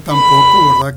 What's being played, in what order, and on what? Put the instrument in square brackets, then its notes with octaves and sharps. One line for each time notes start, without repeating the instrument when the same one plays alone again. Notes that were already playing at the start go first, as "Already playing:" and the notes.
[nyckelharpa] B5